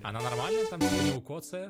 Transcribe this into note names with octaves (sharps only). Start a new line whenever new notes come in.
A4
F#2 D4 B4 F#5 F#6